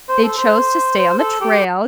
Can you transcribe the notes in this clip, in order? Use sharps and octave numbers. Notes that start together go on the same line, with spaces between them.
C5
A4
C5
C5
A4
G4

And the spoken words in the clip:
They chose to stay on the trail.